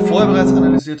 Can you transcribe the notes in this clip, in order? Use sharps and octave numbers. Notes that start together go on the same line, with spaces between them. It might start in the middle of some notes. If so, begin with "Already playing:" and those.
Already playing: F#3 G#3
C2
C3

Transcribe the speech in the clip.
vorher bereits analysiert